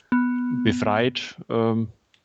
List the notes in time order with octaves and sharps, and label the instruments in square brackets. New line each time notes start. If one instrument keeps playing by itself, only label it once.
[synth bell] B3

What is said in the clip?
befreit, ähm,